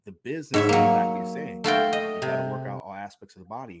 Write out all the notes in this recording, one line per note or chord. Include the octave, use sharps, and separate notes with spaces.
G#2 C#5 E5
F#3 A#3
A3 F4 F#4 G5
D#5
C3